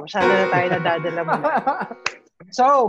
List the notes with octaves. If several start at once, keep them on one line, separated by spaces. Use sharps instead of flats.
B3 C4 F#4 A#4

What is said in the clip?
Masyado na tayo nadadala muna. so,